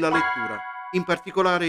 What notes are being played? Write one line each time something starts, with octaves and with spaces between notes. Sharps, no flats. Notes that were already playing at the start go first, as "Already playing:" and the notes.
F#5 B5 C#6 F6 G#6 C7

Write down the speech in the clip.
la lettura, in particolare